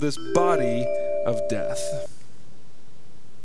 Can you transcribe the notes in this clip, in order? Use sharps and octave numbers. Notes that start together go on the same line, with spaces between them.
E4
G4
D5
E5
D5
D5
D5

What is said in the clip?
this body of death?